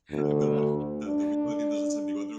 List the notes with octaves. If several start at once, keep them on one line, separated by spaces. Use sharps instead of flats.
D2
D4